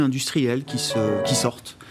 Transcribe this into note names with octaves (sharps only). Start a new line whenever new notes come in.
G1 D3 G#6
C#5 D5 G5 B5
A#2 C#3 A#4
F#1 A#3 E5 F#5 B5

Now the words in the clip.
industriels qui, se, qui sortent.